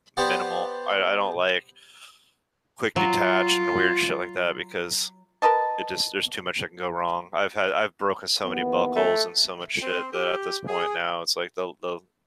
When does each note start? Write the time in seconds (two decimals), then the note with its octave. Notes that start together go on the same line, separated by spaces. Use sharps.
0.17 B3 G4 C5 D5 F#5
2.96 F#3 F4
5.42 A#4 B4 D#5 A5
8.45 D#2 E3 B3
8.96 A3
9.82 C4
10.12 G4
10.67 G#4